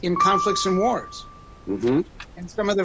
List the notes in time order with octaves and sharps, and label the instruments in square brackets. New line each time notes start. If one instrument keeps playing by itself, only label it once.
[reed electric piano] C#6 D6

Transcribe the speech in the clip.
in conflicts and wars. hmm And some of the